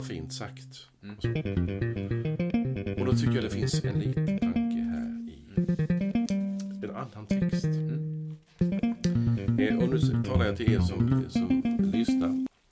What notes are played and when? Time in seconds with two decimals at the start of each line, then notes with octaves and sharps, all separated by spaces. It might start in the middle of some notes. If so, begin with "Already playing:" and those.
Already playing: C3
1.24 A#2
1.35 D#3
1.45 G2
1.56 F2
1.68 G2
1.81 A#2
1.96 G2
2.11 A#2
2.25 D#3
2.39 F3
2.54 A#3
2.65 C3
2.76 G2
2.86 G2
2.97 G2
3.12 A#2
3.26 A#2
3.40 G2
3.51 G2
3.62 C3
3.73 D#3
3.84 C3
3.95 D#3
4.05 C3
4.17 D#3
4.28 G3
4.42 A#3
4.56 A#3
5.57 F3
5.68 F3
5.79 D#3
5.90 F3
6.01 G3
6.15 A#3
6.30 G3
7.31 G3
7.42 F3
7.53 F3
7.64 D#3
8.61 F3
8.72 G3
8.83 A#3
9.05 F3
9.15 A#2
9.26 A#2
9.37 G2
9.48 A#2
9.58 C4
9.70 A#3
9.80 F3
9.92 D#3
10.02 C3
10.13 A#2
10.24 G2
10.34 F2
10.45 G2
10.67 A#2
10.78 F2
10.89 G2
11.00 A#2
11.11 C3
11.35 A#3
11.50 C4
11.65 A#3
11.79 G3
11.94 A#3
12.08 C4